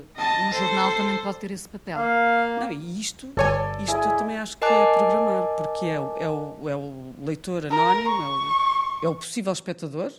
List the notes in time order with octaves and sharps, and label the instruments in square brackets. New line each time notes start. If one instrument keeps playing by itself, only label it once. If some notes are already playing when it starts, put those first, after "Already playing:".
[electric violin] D#5 A5
A4 C5
[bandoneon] A#3 [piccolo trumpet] F5
[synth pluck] G1 C#5 G#5 [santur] A4 D5
[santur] E4 G#4 D#5
[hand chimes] A#4 D#5 G#5 A5 D6 F#6
[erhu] A#4
C#6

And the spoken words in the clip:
um jornal também pode ter esse papel. Não, e isto, isto eu também acho que é programar, porque é o, é o, é o leitor anónimo, é o, é o possível espectador.